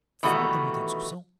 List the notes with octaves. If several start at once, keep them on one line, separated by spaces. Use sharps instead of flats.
B2 D#3 E3 G3 A3 F#4